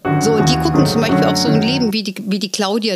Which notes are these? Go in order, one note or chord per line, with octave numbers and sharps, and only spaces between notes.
G#1 F#2 D3 F#4
D#2 C#3 E3 F#4
A#1 G#2 D#3 F#3 A3
F#2 D3 F#3 A3 F#4
F#2 D#3 F#3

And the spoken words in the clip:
So, und die gucken zum Beispiel auf so ein Leben, wie die, wie die Claudia